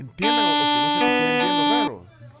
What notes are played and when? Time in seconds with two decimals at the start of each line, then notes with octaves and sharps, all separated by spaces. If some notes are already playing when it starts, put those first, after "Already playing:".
0.22 D4
1.00 B3
1.40 D4